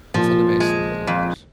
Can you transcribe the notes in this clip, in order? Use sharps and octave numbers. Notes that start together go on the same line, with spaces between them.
A#2 F3
G#3
F2